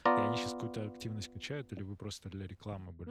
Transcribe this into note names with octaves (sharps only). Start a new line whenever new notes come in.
B3 F4 D5 A#5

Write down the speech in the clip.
И они сейчас какую-то активность качают, или вы просто для рекламы были?